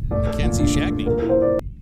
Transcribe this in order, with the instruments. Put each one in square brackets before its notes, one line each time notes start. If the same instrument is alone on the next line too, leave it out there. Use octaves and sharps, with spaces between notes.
[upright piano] A3 [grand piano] D5
[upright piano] A4
A#2
D4
A3
A4
[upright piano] A#2 [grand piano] A#4
[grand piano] A#4
[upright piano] E4
[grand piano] C5
D5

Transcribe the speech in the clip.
Mackenzie Shagney.